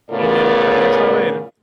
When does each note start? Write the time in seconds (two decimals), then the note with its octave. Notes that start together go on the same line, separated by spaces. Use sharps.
0.11 A2 C#3 B3 F4 A#4 D5